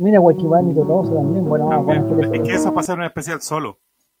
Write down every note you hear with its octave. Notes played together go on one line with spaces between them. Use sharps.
F#3
F#3
C#3
F#3
A2
F#3
A#3
F#3
A2
A2
A#3
D#4